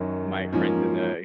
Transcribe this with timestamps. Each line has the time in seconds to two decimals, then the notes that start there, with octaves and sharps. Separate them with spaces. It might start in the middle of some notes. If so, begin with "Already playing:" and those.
Already playing: F#2 D#3 F#3 C#4
0.53 G#2 F3 A#3 C#4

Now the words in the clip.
my friends in the.